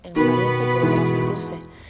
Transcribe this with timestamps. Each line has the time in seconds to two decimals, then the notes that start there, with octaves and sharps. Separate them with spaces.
0.16 B2 D#3 B3 F#4 B4
0.82 G#2 E3 G#3